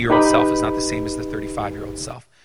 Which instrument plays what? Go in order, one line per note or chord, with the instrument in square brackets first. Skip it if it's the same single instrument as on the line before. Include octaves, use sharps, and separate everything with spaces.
[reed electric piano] D#4 G4 B4 B5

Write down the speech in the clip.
year old self is not the same as the 35 year old self.